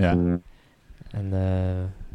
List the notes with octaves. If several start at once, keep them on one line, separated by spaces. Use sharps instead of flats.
F2